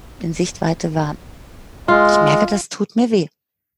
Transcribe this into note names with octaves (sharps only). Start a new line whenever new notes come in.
G#3 F4